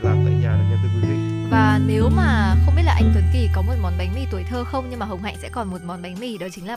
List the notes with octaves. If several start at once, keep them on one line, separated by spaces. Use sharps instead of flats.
G2 D3 F#4
G2 E3
A2 E3 E4
G2 D3 C4
E2 D3 A3
E2 B2
E2 B2 A3